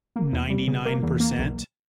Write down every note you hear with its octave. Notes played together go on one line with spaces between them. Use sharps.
A#3
E2
G3
C#3
A#3
E2
A#3
B1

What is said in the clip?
99%